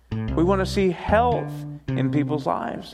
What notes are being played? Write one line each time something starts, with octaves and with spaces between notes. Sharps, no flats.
A2
C2
E2
D3
C3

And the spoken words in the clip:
We want to see health in people's lives.